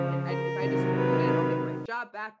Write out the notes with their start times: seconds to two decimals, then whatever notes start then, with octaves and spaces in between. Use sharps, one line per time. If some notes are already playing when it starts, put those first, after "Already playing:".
Already playing: C#3 F3
0.29 A#4
0.62 C3 D#3 F#3
0.95 B4